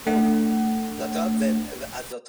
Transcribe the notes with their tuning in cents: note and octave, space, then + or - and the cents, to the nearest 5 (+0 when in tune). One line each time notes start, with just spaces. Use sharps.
A3 +20 D4 +0 F#5 +30